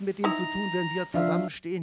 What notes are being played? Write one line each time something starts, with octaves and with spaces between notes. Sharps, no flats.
D#4 E4 A#5
F3 D4 E5 F5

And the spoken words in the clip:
mit dem zu tun, wenn wir zusammenstehen